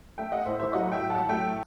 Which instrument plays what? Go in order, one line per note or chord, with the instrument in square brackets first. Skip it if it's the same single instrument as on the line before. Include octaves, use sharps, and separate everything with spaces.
[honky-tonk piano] A3 E5 G5
D#5 F#5
A2 C5 E5
C5 E5
F#3 D#5 F#5
E5 G5
A2
F#5 A5
A3 E5 G5